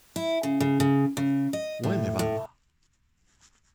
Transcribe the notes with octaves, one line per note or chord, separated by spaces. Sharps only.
E4
C#3
C#3
C#3
C#3
D#5
A2
A2